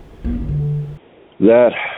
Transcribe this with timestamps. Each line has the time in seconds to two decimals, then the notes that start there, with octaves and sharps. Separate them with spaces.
0.24 A#3
0.33 C#4
0.41 D#3
0.49 D3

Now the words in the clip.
That